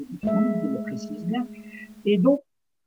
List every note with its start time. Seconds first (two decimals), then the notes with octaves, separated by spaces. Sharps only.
0.23 G#3 A3 E5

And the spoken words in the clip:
son livre, il le précise bien. Et donc,